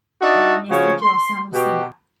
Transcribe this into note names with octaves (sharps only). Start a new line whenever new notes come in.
D4 D#4 F#4 D#5 E5 A5
C#3 F3 F#4 C#5
C6
B2 F#4 G4